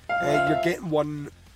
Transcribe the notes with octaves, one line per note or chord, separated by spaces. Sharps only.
F5
F3
E5
F5
E5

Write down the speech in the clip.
uh, you're getting one